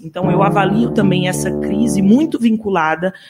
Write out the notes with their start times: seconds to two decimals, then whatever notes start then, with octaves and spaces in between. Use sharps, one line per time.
0.23 D#3 F3 G#3
0.63 D2
1.01 D3
1.33 D2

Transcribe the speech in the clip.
Então, eu avalio também essa crise muito vinculada